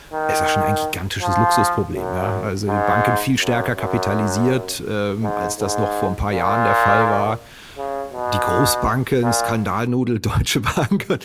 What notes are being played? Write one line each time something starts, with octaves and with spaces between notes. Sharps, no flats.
D#3
F3
F#2
G#2
F#2
F#2
G#2
G#2
A#2
C#3
B2
A#2